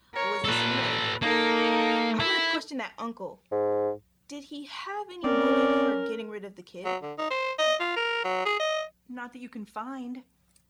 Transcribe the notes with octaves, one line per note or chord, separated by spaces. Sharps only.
A#4 C#5
A#2 A4 B4
A#3 D#4 A4 A#4
E4
G#2
C4 C#4 A#4 D5
F#3
D3
D#4
C5
D#5
F4
A#4
F#3
G#4
D#5